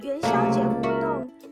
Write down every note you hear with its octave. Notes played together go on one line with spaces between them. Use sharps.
C#2 C3 F#3 A3 A#3 F#4
F#4 A#4 E5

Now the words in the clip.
元宵节活动，